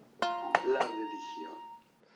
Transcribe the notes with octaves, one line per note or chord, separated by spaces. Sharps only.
F4 A#5